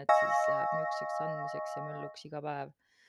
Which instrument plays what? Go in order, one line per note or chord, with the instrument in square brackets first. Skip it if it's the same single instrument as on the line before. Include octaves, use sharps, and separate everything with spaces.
[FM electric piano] D#5 F5 G#5 C#6 E6 A#6